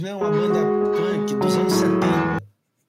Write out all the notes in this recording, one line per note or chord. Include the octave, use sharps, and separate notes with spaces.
G#3
F#4
G#3
G#3
F#3
A2
E2